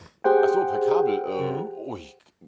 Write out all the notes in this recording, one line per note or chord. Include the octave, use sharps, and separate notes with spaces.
G4 G#4 C5 F#5 G5